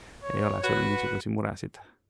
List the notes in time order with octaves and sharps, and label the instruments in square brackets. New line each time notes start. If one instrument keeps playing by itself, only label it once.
[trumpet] C#5
[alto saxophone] F#4 [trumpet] B4